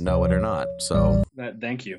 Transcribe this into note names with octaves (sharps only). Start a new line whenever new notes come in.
D2 C3 F3 C#5
A1 A2 E3 G3 D5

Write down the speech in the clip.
you know it or not. So that, thank you.